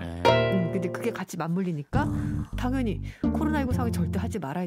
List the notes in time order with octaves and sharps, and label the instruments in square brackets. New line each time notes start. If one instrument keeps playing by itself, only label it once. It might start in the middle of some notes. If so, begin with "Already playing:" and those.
[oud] A#2 G3 C5 [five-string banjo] A#4 E5
[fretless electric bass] D#1 D2 G#2 D4
G1
D#2 A3 A#3 D4
F2 A2 F3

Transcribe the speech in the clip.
네. 음, 근데 그게 같이 맞물리니까 당연히 코로나19 상황이 절대 하지 말아야